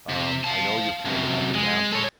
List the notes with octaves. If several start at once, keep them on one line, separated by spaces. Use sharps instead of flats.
C3
F5 A5
F#2 C3
G#3
A4 C#5